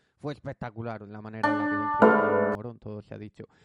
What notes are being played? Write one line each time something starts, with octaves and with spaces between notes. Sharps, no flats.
D4
G#2 A3 B4 F6